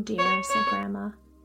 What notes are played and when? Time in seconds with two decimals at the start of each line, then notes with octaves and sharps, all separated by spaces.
0.19 C#5
0.50 C#5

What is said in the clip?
dear, said Grandma.